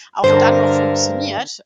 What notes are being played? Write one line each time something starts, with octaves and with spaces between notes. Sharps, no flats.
G2 D3 A#4 C5